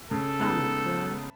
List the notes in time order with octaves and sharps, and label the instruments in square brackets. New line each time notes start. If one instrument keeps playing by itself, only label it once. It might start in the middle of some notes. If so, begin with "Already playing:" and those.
[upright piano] C#3 [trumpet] A4
[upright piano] G#3 B3 D#4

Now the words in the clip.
大拇哥